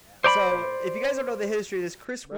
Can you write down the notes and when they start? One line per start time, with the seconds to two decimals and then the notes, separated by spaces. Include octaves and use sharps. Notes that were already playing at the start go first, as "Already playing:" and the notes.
0.24 C5 D5 A#5 B5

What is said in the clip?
so Bro. if you guys don't know the history of this, Chris Bro.